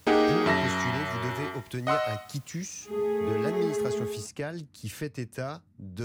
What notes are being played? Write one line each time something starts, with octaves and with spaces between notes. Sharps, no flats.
A#3 D#4 G4 G#4 A#4 F#5
F#2 E5 A5 A#6
D#5 F#5 C6 E6
A3 G#4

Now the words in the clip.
pour y postuler, vous devez obtenir un quitus de l'administration fiscale qui fait état de,